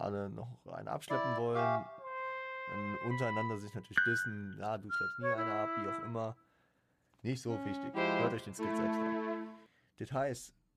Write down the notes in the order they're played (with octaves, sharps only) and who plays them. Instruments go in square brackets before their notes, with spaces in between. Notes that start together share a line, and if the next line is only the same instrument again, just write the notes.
[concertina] E4 D5
[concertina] G4 F5 [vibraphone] E5 G#5 C#6
[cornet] C5
B5
[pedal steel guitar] F#6 G6
[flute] F6
C#5
E4
[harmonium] C#4
[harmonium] F3 G#3 E4 [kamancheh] G4 C5
[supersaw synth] A3 [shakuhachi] E4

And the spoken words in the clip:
alle noch eine abschleppen wollen, dann untereinander sich natürlich dissen, ja, du schleppst nie eine ab, wie auch immer. Nicht so wichtig. Hört euch den Skit selbst an. Details,